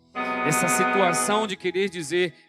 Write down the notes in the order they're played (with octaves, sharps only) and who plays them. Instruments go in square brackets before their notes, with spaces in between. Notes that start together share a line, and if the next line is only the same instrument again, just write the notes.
[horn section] C3 F#3 G#3 B3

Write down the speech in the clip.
essa situação de querer dizer: